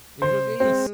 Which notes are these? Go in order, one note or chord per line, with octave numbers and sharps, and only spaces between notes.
C5
C4